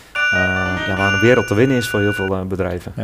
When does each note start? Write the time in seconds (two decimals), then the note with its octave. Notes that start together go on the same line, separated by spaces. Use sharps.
0.15 D5 F#6 D7 F7
0.35 D#5
0.56 D5
0.66 D4
0.77 D#4
0.97 D4 F#6 D7 F7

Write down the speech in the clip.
eh, ja, waar een wereld te winnen is voor heel veel eh, bedrijven?